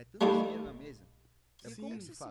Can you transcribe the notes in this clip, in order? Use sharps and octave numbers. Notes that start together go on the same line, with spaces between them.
G3 A3 A#3 D#4 E4 A4